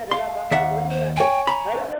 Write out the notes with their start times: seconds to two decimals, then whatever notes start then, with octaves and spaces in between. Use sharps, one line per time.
0.11 F5 C6
0.51 D#2 E5 F#5
0.90 C5
1.17 C#5 G5 G#5
1.47 A#5 B5